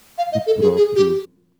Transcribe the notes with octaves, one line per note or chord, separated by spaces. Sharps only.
F5
D#5
A4
G#4
G#4
G4